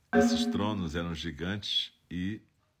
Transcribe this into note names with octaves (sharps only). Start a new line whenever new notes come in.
A#3 B3 G#4 C#5